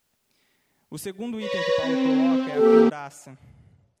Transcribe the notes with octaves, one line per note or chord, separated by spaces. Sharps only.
B4 C#5 A#6
C4
A#3 G4 A4